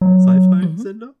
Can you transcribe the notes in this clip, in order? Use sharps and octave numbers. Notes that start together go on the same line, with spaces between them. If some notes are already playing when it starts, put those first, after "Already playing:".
F#3